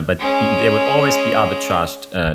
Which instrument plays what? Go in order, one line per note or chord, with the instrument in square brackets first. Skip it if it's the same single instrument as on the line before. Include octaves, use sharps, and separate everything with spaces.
[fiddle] G#3 C#4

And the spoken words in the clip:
but they would always be arbitraged uh,